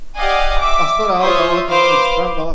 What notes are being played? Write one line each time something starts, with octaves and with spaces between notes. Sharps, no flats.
G4 D5 D#5 F5 F#5 G#5
E5 D6
F4 C5 C#5 E5 D#6
B4 C5 F5 C6 D6